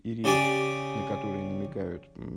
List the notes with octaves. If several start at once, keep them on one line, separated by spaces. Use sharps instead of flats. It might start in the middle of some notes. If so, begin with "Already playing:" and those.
C#3 G4 G#4 D5 D6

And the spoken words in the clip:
и речь, на которые намекают